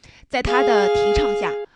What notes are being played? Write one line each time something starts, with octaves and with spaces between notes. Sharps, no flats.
G#4 F5